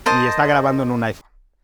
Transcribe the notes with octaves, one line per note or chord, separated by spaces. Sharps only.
A#4 C5 D#5 A5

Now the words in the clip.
y está grabando en un iPhone.